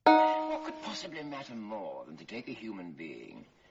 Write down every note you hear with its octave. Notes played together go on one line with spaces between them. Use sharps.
D#4 F#5